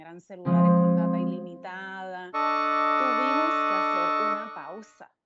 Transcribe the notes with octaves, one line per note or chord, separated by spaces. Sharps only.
F3 G#3 C4
D4 A4 D#5 C#6